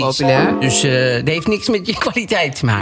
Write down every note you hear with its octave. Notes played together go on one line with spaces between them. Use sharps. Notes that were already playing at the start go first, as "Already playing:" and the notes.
C5 F5 A#5
G#3 D4 E4 F#4 G#4 A#4
D6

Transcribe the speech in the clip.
populair. Dus eh dat heeft niks met je kwaliteit te maken.